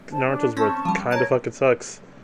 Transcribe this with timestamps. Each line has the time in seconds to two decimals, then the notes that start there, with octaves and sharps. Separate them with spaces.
0.12 C5 A5
0.27 D4
0.57 C4 C#4 A5 C#6
0.85 F3 G3
1.11 C#5 A5 A#5 G#6 D7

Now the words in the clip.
Naruto's world kind of fucking sucks